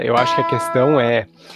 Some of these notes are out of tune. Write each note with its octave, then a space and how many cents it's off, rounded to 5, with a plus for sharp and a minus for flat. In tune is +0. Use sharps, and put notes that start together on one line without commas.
E4 +20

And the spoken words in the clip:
Eu acho que a questão é,